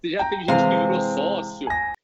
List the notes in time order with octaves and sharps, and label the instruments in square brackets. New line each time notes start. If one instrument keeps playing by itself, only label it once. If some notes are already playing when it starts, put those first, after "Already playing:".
[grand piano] G5 A#5
[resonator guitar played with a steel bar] C3 F5 [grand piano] E3 G#3 C4
[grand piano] G#5 A#6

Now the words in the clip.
Já teve gente que virou sócio.